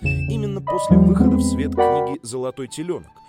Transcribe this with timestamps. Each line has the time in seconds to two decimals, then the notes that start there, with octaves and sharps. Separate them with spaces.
0.02 G#1 E2 C#3 E7
0.28 C#3
0.67 D5 D#5 B5
0.90 D#2 F3 G3
1.19 E2 G#3 B3 C4
1.77 F#4 A#4 D5 F#5 G5 B5